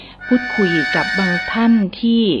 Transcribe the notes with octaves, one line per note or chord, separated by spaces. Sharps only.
D#4 D5 F#5